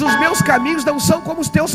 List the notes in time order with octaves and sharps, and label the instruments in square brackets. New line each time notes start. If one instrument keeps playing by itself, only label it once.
[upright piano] A5 C#6 F#6 G#6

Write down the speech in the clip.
Os meus caminhos não são como os teus